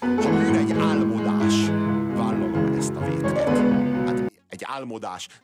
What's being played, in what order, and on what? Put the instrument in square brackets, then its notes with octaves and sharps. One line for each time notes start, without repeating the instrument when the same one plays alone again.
[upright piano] F#2 B3 B4
A3 A4
E3 G#3
F#3 F#4
A2
E3 G#3
A2
G#3
G#2 E4
E3 G#3
C#2
B2 G#3
D2 E4
C#3 E3 G#3
F#2
C#3 E3
D2 C#4 C#5
D4 D5
D3 B3 B4
G#3
B3 B4
C#2
B2 F#3